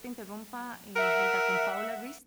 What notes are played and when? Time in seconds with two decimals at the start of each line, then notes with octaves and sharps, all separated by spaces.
0.96 A#4 E5 F#5